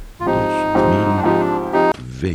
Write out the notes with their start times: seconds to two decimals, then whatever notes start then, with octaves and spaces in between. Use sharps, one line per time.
0.20 F4
0.26 G#2 F3 C4 D#4 G4
0.75 G#2 F3 C4 G4
1.17 D4
1.23 G#2 F3 C4 D#4 G4
1.40 D4
1.73 F3 C4 D#4 G4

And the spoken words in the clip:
2020